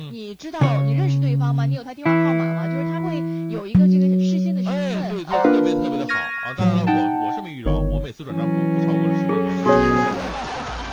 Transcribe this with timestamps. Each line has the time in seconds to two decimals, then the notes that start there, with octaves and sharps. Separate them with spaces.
0.61 C#3 C#5
2.06 E3 E4
3.75 F#3
5.30 C5 D5 F#5 A#5 C6
5.44 A#3 D4 F4 A#4 B4 F5
6.09 C#6 F6 G#6 A#6 D#7
6.59 A2 F3 F#3
6.87 D#4 F#5 G5 A5
7.65 G1 D#3 C#5
8.31 E3 F#3 C#4
9.29 G#4 A4
9.66 B2 F#4 G#4 C#5